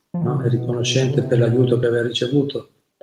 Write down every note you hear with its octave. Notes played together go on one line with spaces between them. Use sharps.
F3
D#3
D3
C3
B2
D3
C3
B2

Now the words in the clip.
no? è riconoscente per l'aiuto che aveva ricevuto,